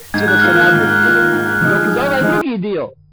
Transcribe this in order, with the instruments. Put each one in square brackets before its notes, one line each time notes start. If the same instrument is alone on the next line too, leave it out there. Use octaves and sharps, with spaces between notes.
[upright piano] G#2 [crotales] G#6
[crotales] F#6
[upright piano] D#3 A#3 F4 [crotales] F6
[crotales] F#6
[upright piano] G#2
D#3 A#3 F4
G#2
F3 G#3 D#4
G#2
F3 G#3 D#4